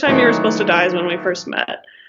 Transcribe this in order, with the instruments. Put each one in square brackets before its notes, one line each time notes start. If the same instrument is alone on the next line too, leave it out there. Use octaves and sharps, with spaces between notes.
[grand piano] A#2 D#3 E3 F#3 A3 D#4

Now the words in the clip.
time you were supposed to die is when we first met.